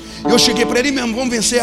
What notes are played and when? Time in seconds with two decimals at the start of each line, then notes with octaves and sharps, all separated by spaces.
0.25 D3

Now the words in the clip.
E eu cheguei para ele mesmo, vamos vencer?